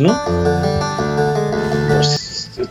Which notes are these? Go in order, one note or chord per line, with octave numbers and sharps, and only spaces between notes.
D4
F2
D3
G3
D4
D2
D3
G#3
D2
D2
D3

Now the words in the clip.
¿no? Pues